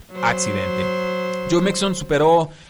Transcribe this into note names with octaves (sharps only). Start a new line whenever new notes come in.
F#3 C5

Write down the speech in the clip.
accidente. Joe Mixon superó